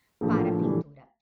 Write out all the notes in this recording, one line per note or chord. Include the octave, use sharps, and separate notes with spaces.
A#1 A2 F3
A2 E3 G3